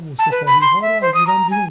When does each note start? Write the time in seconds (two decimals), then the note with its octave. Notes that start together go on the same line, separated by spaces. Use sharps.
0.19 A5
0.31 B4
0.46 B5
0.61 C6
0.82 E5
1.02 C5
1.14 D#6
1.27 A#5
1.51 G#5